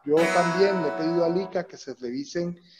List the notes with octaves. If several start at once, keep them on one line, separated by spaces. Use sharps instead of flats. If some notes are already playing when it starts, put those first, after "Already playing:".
F#3 B3 E4